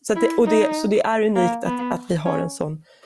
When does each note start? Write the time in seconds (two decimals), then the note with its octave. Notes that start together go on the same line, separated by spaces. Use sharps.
0.16 E4
0.46 D#4
1.35 A#3
1.65 B3
2.25 C#4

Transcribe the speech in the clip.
Så det, och det, så det är unikt att, att vi har en sån